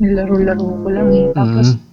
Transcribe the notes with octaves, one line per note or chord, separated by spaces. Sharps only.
F3
G#2
F3
C#3 B3